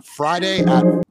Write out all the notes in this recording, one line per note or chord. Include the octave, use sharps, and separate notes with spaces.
A#5
E4
F3 F#3 D4 D#4 G#4 C5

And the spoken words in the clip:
Friday at